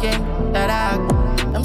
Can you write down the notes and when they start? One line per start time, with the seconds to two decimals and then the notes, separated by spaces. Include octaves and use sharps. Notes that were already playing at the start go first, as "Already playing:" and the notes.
Already playing: B5
0.10 E2
0.38 B2 A3
0.64 A2 B5
0.72 C#6
0.81 B5
0.90 F#3 B3
1.17 B2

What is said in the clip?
king, that dog. Them